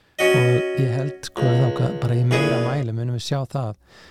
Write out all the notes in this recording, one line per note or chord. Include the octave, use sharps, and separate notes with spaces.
C#4 F#4 D#5
C#2
A#1 E3 G#4